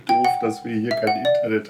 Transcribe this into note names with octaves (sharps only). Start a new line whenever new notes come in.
G5
F#5
E5
F#5
D5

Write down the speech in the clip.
doof, dass wir hier kein Internet